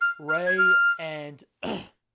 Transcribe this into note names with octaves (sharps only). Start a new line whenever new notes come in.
F6
F6
G#6
F6